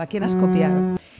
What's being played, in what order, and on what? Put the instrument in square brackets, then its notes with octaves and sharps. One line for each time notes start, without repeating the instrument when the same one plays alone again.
[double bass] F#3